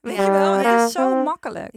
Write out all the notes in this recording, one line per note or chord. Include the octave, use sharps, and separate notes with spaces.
G3
A#3
C4